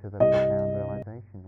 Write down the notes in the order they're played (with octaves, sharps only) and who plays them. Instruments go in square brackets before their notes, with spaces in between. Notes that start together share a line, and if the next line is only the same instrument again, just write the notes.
[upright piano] C2 D#5